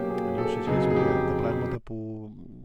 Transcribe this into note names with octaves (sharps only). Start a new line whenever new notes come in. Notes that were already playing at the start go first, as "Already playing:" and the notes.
Already playing: B2 F#3 A#3 C#4 G4
G#4
A4
F2 C#3 F#3 B3 D#4 G#4
G#4
G4